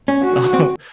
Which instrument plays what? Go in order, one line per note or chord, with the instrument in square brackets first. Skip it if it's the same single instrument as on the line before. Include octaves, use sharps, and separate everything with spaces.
[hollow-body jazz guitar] C#4
[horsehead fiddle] F#4
[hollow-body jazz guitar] C4